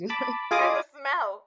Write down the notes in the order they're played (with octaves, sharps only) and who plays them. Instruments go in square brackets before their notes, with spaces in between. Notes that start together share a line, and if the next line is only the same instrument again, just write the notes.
[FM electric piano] A5 B5 D6
F4 G#4 D#5 D6 D#6